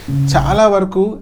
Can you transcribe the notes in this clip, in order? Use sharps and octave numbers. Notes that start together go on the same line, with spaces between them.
C#3 C#4
A#1